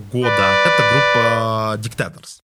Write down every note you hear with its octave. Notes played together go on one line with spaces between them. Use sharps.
B4 D5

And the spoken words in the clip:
года, это группа Dictators.